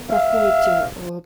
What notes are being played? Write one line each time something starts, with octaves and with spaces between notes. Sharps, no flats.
E5 F5